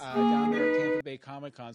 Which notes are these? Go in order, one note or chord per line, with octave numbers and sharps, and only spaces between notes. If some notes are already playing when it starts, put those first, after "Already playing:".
A#3 G#4
D#4 B4